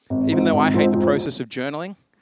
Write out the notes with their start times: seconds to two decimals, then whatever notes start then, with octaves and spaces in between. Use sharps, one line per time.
0.10 G#1
0.32 G#2 F3 C4 D#4
0.53 G#1
0.74 G#2 F3 C4 D#4
0.95 F2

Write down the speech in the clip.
even though I hate the process of journaling,